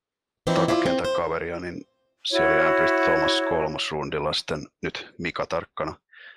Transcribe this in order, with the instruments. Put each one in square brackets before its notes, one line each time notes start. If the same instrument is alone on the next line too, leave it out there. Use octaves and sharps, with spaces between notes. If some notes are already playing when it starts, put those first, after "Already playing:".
[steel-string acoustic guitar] E3 F3 A#3 C4 D#4 E4
E4 F4 C5 D5
C4
C5
[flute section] E4 F#4 C#5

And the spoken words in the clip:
takakentän kaveria, niin siellä oli Ambry Thomas kolmosrundilla, sitten nyt Mika Tarkkana,